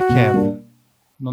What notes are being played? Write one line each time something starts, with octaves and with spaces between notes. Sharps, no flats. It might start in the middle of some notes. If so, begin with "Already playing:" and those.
Already playing: F#4
B2
G3 A#3 D4